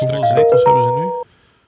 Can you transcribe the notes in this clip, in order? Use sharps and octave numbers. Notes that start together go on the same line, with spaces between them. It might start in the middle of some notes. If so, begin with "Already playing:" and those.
Already playing: D#5
F5
A#4
B4
A#5